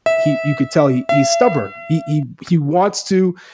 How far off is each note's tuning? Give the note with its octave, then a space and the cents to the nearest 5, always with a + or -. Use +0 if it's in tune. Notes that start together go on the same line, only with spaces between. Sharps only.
E5 -15
E5 +40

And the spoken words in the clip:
he you could tell he, he's stubborn. He he he wants to